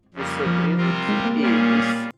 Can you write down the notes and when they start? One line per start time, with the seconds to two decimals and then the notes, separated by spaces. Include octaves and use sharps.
0.14 F2 C#3 G3 A#3
0.46 F3
0.78 C3 G3 C4 F4 A#4
1.09 G#3
1.25 A#3
1.40 A#2 G3 C#4 F4 G#4